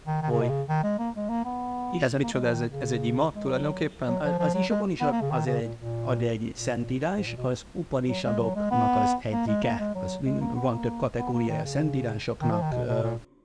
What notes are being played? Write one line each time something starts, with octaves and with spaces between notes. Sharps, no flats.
D#3
D#3
C#3
B2
C#3
D#3
G#3
A#3
G#3
A#3
B3
A#3
G#3
F3
D#3
C#3
G#3
F#3
F#3
F3
F3
F#3
G#3
B3
A#3
C#3
D#3
C#3
A#2
A#2
A#2
G#2
A#2
B2
F#3
G#3
F#3
G#3
B3
A#3
G#3
A#3
G#3
F#3
G#3
A#3
B3
A#3
B3
A#3
D#3
C#3
D#3
F3
D#3
B2
B2
A#2